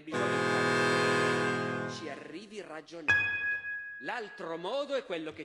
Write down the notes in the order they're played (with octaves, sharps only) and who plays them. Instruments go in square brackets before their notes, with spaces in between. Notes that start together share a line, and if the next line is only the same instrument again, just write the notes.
[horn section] G#2 B2 E3 G#3 C5
[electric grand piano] G#6 D#7